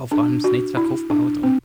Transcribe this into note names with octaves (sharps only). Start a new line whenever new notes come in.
D4
F#4
E4
D4
C4